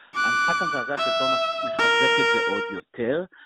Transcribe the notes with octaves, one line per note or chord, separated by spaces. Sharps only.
D6 F#6
E5
A#4